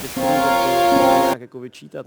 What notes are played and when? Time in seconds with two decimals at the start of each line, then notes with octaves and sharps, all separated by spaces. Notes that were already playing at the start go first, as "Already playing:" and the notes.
0.17 C4 F4 A#4 C#5
0.92 C#4
0.96 C4